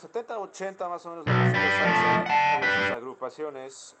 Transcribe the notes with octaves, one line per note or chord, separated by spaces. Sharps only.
B1
G3 B4
F3 A3
F#5 A5
G3 B4